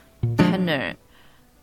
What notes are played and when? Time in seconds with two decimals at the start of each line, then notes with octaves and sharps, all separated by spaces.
0.23 A#2
0.39 F3 G#3 D4